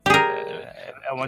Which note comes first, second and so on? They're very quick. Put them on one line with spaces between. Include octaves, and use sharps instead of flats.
G4 G#4 A#4